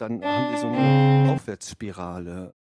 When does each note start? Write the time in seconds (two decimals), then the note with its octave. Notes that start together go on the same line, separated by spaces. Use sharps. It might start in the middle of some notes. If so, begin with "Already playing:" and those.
0.23 D4
0.74 C#3 C4